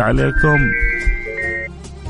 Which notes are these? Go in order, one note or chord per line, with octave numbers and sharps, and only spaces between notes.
D4 F6 G6
G6 A6
F#4 A#4 C7 D7
B6 C#7
F4 C7 D7
A4 C#5
A#6 C7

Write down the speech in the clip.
عليكم.